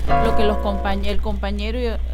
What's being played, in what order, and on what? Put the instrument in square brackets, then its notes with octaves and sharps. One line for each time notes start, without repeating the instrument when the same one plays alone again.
[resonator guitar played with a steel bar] D3 F3 B3 C#5 F5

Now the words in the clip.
Lo que los el compañero eh,